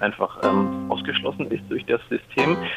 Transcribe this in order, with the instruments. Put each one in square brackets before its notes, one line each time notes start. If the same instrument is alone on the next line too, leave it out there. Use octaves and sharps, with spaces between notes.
[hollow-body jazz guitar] G2 C4 F5 [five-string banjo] C5
[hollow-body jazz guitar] F2 G#4 [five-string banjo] G4 B4